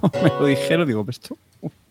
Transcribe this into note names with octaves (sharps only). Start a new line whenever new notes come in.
C#3 B3 F#4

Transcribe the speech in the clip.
me lo dijeron, digo, "Pues esto,